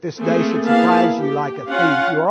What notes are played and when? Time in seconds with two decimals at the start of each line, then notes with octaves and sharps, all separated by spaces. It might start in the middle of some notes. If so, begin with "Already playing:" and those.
0.17 A3 A#3 C4 G#4 A4
0.65 A#3 B3 E4 G#4 F5 A5
1.16 G4
1.68 C#4 F4 F5 F#5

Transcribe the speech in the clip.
this day should surprise you like a thief. You are